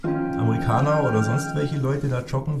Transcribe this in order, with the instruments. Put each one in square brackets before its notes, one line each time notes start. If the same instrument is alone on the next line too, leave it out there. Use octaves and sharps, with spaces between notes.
[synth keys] D#3 C#4 [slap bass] F3 [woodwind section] G#3 G5 F6 [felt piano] F4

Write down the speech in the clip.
Amerikaner oder sonst welche Leute da joggen.